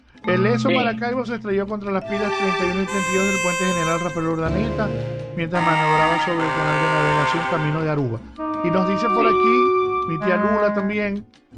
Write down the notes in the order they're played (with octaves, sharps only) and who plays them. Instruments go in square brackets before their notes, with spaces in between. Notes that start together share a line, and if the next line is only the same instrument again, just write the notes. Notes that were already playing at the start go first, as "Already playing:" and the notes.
[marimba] B2 A3
[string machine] G4 A5 D6 [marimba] E5
[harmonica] C5
[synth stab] D2 E4 [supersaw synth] A#2 [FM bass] D3 [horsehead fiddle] G#3 C5
[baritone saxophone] D#3
C3
[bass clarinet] D#4 [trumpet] D6
[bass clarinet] F#4
G#3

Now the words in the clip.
El ESO Sí. Maracaibo se estrelló contra las pilas 31 y 32 del puente general Rafael Urdaneta mientras maniobraba sobre el canal de navegación Camino de Aruba. Y nos dice por Sí. aquí, mi tía Lula también,